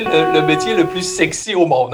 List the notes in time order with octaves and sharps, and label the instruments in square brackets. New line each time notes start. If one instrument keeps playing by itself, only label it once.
[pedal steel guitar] F#4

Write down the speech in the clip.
le, métier le plus sexy au monde.